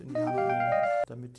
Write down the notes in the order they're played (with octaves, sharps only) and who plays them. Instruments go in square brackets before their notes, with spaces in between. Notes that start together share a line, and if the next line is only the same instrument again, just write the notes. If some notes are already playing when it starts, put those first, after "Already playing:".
[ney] D4
[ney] D#4 [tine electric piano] D#5
[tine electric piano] G5
[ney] G4
[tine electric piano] F5
G5
F5
[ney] D5
[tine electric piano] D#5
[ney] D5 [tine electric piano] F5